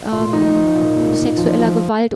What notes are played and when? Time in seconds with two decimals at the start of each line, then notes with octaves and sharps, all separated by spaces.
0.12 A#2 F4
0.33 F3 D#4
0.55 F3
0.75 A#2
0.96 A#2
1.18 A#2
1.37 F3
1.59 F3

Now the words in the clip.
ähm, sexueller Gewalt